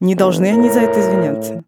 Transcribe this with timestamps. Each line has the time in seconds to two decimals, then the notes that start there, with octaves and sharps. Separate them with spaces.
0.16 G1
0.52 A2 A#4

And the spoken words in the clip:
Не должны они за это извиняться.